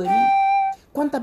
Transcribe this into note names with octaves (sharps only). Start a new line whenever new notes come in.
G5